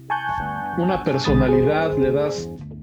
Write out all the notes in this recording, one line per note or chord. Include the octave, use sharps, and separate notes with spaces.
G#5 A5 C#6 F#6 G6
B1 D3 G#3 B5 D#6 A6
G#4 C5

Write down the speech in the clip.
una personalidad, le das